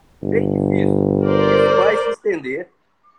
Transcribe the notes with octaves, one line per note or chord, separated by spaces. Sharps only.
G1
A#4 C5 D5